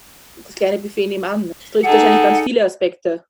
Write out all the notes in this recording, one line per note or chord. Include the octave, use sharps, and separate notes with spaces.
D#4 G#4 A4 F#5